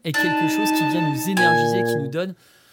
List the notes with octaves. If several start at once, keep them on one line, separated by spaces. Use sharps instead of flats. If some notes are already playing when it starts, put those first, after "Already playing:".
D4 D#4 A5
A#2 G#5